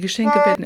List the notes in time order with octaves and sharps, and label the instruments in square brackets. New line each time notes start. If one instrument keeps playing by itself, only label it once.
[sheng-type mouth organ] D4